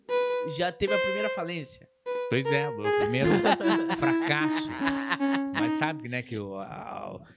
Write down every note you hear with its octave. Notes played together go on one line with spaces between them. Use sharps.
B4
C5
B4
A#4
G#4
F4
E4
E4
D#4
C#4
C#4
D#4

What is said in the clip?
já teve a primeira falência. Pois é, o primeiro fracasso. Mas sabe, né, que o- a-